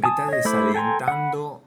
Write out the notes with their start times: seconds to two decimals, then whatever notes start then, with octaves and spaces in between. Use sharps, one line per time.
0.04 G#5 A5 D#6
0.29 C#5 D#5
0.45 A3 E4 C5 B5 D6
0.74 A4 G5 G#5 A#5 C6
1.08 F#5 B5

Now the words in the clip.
que está desalentando